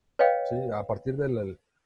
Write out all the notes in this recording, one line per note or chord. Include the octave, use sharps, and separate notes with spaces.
B4 C#5 D#5 F5 G5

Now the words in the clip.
Sí, a partir del